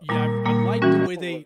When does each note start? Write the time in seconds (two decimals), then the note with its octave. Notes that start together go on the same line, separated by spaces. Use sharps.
0.09 A#2 G3 A#3
0.46 A#2 G3 A#3
0.82 E3 G3 C#4 F#4